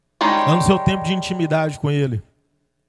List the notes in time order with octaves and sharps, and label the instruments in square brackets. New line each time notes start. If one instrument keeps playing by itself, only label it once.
[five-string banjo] D#3 G3 G#3 C#4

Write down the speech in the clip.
Lá no seu tempo de intimidade com Ele.